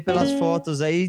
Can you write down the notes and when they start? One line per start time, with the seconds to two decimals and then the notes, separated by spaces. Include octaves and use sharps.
0.09 F#4
0.15 A#3
0.21 C#4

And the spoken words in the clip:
pelas fotos aí